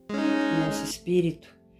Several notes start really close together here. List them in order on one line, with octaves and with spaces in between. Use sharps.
G#3 C#4 D#4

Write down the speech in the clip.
o nosso espírito,